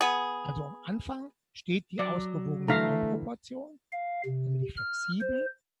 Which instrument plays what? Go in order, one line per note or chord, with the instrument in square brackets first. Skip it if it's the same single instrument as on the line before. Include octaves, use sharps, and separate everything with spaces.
[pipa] B3 G#4
[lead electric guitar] F#3 [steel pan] D5
[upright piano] D3 E3 B6 [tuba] A3 [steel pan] F5 A#5
[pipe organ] F5
C3
F6
C5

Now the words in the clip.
Also am Anfang steht die ausgewogene Raumproportion, damit ich flexibel